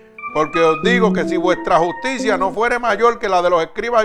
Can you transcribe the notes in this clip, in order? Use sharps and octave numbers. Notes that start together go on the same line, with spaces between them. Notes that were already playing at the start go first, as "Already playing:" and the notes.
D6
D#6
F#3
E4
A#5
C4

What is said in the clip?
porque os digo que si vuestra justicia no fuere mayor que la de los escribas